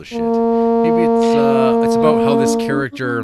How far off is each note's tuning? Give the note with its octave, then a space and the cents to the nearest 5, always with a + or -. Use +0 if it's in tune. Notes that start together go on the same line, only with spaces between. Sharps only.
A#3 -20